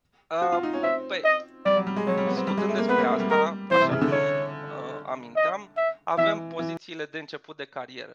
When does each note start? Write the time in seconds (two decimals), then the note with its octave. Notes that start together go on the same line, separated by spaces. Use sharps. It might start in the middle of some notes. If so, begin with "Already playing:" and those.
0.42 F#4
0.52 F4
0.63 D#4
0.73 C#4
0.83 C4 E5
1.24 D#5
1.65 G3 D5
1.76 F#3
1.87 G3
1.96 G#3
2.07 F#3 C#5
2.18 G3
2.27 B3
2.37 C4
2.47 G3
2.57 G#3
2.69 A3
2.78 A#3
2.89 B3 B4
2.99 A#3
3.10 A3
3.20 G3
3.30 A#4
3.71 E3 C5
3.81 C3
3.91 C#3
4.01 D3
4.12 C#5
5.36 D#5
5.77 E5
6.17 E3 E5
6.59 E3